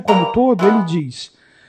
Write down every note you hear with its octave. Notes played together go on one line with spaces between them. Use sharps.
E3 G3 A#3 A#5
E3 G#3 B3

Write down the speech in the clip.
como todo, ele diz: